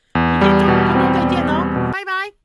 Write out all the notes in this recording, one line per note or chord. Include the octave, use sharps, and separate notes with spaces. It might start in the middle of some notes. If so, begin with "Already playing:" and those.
E2
G3
B2
C4
E2
G3
B2